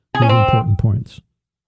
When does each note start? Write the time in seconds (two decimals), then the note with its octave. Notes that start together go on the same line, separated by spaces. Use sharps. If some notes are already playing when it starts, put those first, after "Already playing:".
0.15 G#4
0.22 C#4
0.29 C4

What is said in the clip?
These are important points.